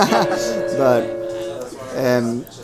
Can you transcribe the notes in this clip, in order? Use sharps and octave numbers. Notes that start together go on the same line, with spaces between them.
E4 F4 A4 C#5 D5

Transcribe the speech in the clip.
but um,